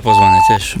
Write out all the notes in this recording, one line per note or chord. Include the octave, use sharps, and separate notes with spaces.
A5